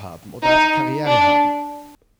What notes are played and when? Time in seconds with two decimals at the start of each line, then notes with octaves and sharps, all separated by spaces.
0.44 D#4
1.06 D4